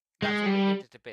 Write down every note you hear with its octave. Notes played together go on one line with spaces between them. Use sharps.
G#3
G3